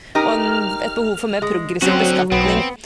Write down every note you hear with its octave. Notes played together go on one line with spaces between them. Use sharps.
D#4 G4 A#4 F6
G#3
D3 F#3 C4 C#4 F#4
B1 B3 C4